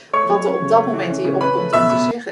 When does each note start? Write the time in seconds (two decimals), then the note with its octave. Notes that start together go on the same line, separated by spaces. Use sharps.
0.13 A3 C#5 C#6
0.30 F#3
0.46 C#4
0.61 C#3
0.77 A3
0.93 E3
1.10 C#4
1.25 C#3
1.41 C#4 B4 B5
1.57 A3
1.73 B2 E5 E6
1.90 B2